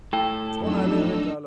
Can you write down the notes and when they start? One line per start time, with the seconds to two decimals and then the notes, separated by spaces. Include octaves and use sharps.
0.13 A2 A4 G5
0.61 F2 F#3 D4 D#4 E6